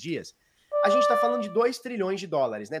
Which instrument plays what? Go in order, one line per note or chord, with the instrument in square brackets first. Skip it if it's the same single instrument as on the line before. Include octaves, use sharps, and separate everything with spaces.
[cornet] D5